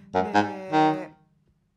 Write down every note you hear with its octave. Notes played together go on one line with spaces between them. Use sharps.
F#2
G#2
D#3